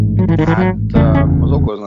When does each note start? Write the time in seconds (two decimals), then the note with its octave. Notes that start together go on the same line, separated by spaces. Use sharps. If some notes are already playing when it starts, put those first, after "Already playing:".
Already playing: A1 G#2
0.19 F#3
0.29 E3
0.39 D#3
0.47 E3
0.57 F#3
0.95 F#1 E2 C#3 A3
1.14 C#4